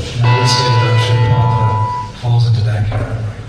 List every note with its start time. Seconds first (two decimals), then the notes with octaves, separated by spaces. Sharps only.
0.25 B4 A5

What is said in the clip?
And I would say that our Srila Prabhupada falls into that category.